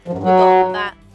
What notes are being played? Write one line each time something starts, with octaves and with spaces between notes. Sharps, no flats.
F3
F#2
G2
F#3